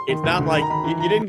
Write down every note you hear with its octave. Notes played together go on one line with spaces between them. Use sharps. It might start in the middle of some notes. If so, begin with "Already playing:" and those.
Already playing: C6
D#3
D2
D3
D#3 B5
A#5
D#3 B5
E3 A#5
E3 A#5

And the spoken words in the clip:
it's not like you, you, didn't